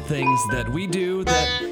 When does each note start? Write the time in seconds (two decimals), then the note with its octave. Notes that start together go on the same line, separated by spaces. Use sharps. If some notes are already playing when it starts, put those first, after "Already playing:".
0.22 A5 B5
0.49 C#5
1.27 B3